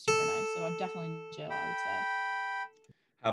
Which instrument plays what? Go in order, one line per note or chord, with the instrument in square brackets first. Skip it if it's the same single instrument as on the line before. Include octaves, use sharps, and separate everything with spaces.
[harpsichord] A4
[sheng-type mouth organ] G5 B5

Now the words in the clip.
super nice. So definitely Jill, I would say. How